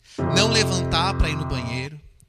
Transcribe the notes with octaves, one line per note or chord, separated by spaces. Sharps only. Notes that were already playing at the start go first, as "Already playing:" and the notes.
F2 C3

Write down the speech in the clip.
não levantar para ir no banheiro,